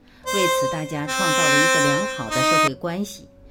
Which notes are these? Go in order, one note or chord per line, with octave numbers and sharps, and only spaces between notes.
C5
C4
D#4